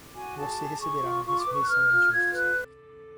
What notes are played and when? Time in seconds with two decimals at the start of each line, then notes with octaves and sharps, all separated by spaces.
0.14 F#4 G#5
0.36 G#4 A5
0.58 G#4
0.80 G#4 C#6
1.01 F4
1.24 F4 C#6
1.38 D6
1.45 B4
1.53 C#6
1.60 F#6
1.67 B4 F6
1.90 F4
2.11 F4 G#6
2.33 B4 F#6